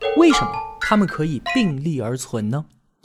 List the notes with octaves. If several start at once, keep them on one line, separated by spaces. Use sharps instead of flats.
A4 A#4 C#5 F#5 G5
F#5 G#5 C6 D6 F6
A5
F6 F#6 G#6 A6 B6 C7
G6
F5 C6 B6 D#7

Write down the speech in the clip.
为什么他们可以并立而存呢？